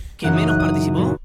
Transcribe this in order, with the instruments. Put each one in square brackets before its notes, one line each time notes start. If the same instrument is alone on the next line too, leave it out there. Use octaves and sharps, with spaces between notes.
[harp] F#2 C#3 E3 A#3 D#4 F#5
D#6
F#6
D#6
A#2 F#3 B3